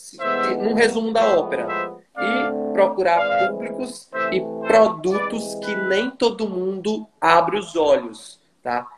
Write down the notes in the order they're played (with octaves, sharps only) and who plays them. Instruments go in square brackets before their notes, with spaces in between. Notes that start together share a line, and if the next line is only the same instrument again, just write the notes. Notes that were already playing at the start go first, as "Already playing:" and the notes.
[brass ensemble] A2 E3 G#3 B3 C5 E5
A2 F3 G#3 B3 C5 E5
C5 E5
D3 A3 C4 D5 F5
E3 G#3 C4 D5 F5
C3 E3 A3 C5 E5
A4 C5
C3 E3 G#3 B4 D5
B4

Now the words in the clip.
num resumo da ópera, e procurar públicos e produtos que nem todo mundo abre os olhos, tá?